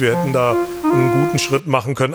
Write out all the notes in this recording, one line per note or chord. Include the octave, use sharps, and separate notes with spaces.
F3
F4
D#4
F4